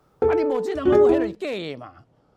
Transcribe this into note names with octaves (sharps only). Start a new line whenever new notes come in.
A4
F#4
G#4
E4